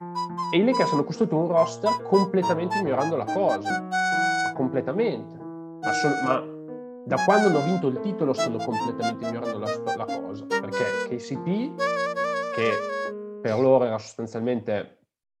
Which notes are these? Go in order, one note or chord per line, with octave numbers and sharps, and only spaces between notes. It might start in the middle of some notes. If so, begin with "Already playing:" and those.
Already playing: F3
B5
F3
C6
B5
A#3 B5
A#3
A#2 C6
B5
A#3
B5
A2 A#5
A5
A2
G#5
D#4 G5
G5
G5
F#3 F#5
F#5
E3
E3
E3
E3
D#3 F#5
D#3
B3
F#3
G#5
G5
F#5
C4 F5
A3
E3 E5
F5
A5
C4 A#5
F5
A#2 E5
D5
A#3 D#5
G5
C#4 F5
G3 A#4
B4
A#3
F3
A#3 C#5
D5
C#5
D5
C#5
A#3 D5
C#5
D5
C#5
G#3 D5
C#5
D5
C#5
G#3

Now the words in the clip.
E i Lakers hanno costruito un roster completamente ignorando la cosa, ma completamente. Ma, son, ma da quando hanno vinto il titolo stanno completamente ignorando la, la cosa, perché KCP, che per loro era sostanzialmente